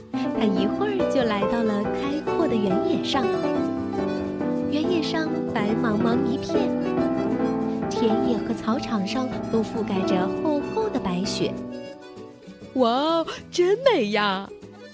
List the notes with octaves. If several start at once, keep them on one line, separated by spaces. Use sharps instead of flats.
B2 C4
D4
B2 A3 C4
B1 C4 E4
B2
B1 B4 D5
B1
B1 A4 C5
B2
B1 G4 B4
B1
B2 F#4 A4
B1
B1 E4 G4
B2
G1 G4
F#4
E3 E4
D4 F#4
G2 C4 E4
G2
G4
G1 D4 F#4
G1
E3 B3 D4
G2
E3 A3 C4
E3
E3 G3 B3
G1
F#3
G2 E3 G3
G1
F#3
G2 E3 G3
E3
E4
B1 B3 D4
E3
F#4
B1 C4 E4
B1 G3
A3
B3
E3 A3 C4
A2
B1 G4
A4
A2
E4 G4
B1
B1
A2
A2
A2
B1
B1
A2
C2 F#4
E4
D4 F#4
C2
B2
C2
C2
B2
C2
B2